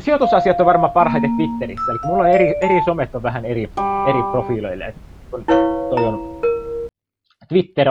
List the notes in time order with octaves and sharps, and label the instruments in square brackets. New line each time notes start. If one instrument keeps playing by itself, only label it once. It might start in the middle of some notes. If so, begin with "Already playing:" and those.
[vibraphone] F5
A#3
E6
F5
D5
A5
[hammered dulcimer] G3
[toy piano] E4 B4 C#5 F5 C#6
A#5
A#4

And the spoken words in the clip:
sijoitusasiat on varmaan parhaiten Twitterissä. Eli mulla on eri, eri somet on vähän eri, eri profiileille. Et toi on, Twitter